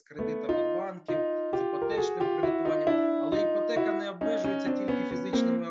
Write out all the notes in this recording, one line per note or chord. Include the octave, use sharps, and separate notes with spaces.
A3 B3
D#4 F4
D#4 F4
F4 G4
A#4
A4
F#4 G#4
F4 G4
E4 F#4
D#4 F4
D4 E4
D#4 F4
E4 F#4
C#4 D#4
C#4 D#4
C4 D4
B3 C#4
B3 C#4
A#3 C4